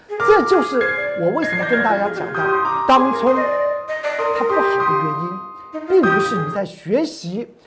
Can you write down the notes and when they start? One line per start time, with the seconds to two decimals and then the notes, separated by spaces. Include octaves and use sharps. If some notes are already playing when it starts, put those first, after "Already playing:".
0.10 G#4
0.19 A#4 D6 F6
0.50 G#4
0.80 C5 G#6 C7
0.96 D5
1.42 D#5 G#6 C7
1.53 G#6 C7
1.58 D5
1.62 G6 A#6
1.73 D5 F6 G#6
1.88 F4
2.04 G#4
2.15 G4
2.19 F4
2.34 G4 D#6 G6
2.45 C6 D#6
2.55 C6 D#6
2.65 A#5 D6
2.96 G#4 G#5 C6
3.11 A#4
3.26 C5 C6 D#6
3.36 D#5
3.42 D5
3.88 D#5
4.04 D5
4.18 A#4 C6 D#6
4.34 A#4
4.49 G4 C6 D#6
4.80 C6 D#6
5.73 D#4
5.87 F4
6.03 G4 D#6 G6
6.34 G#4